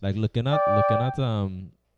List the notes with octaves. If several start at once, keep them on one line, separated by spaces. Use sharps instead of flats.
D5 G5